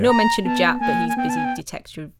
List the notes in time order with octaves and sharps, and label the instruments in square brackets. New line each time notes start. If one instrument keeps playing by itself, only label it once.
[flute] A#5
[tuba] B3 [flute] A5
[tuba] A#3 [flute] G#5
[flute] G#5
[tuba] B3 [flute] G5
[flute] A5
G#5
G5